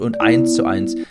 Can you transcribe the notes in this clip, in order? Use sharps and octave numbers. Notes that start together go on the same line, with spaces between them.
D5
E4
B3